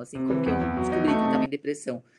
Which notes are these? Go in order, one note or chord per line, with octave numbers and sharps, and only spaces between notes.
C3
E3
E2
E2
F#3
D#4
A3
C3